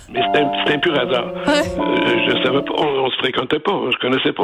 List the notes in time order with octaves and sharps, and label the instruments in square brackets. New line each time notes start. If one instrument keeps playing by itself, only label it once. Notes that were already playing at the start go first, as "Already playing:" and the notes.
[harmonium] G3 D4 [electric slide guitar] F5
[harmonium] F3 F#3
[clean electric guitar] D4 E4